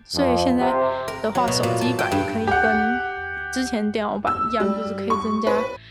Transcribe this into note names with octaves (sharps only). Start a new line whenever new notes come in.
F2
C3
A#4
F#3
B2
A#2
A5
G5
G2
G4 F#5
E6
G3
C#6
B4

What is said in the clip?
所以现在的话，手机版也可以跟之前电脑版一样，就是可以增加